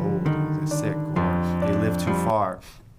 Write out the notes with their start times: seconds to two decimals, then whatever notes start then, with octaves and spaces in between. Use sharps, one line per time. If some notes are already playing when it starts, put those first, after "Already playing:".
Already playing: D3 F3 G3
0.25 D3 D#3
0.71 D4
1.16 F2 F3
1.62 D4
2.07 F3 G3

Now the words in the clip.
old or they're sick or they live too far.